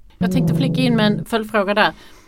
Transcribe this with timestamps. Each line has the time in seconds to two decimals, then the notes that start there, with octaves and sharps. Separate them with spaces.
0.21 F#3
0.34 E3
0.48 C#3